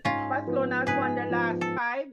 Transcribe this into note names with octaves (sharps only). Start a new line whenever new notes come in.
G#2 C#4 F4
F3 B3
G#2 G#4 B4
F3 B3
A4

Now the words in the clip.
Barcelona has won the last five.